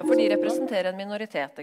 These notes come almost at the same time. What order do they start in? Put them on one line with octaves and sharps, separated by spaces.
D#4 F4 C5